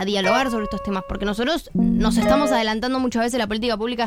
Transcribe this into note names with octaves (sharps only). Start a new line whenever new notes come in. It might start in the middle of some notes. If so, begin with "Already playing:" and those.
A#4 E5
C#5
F#3 A#3
G#4 D#5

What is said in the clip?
a- dialogar sobre estos temas, porque nosotros nos estamos adelantando muchas veces, la política pública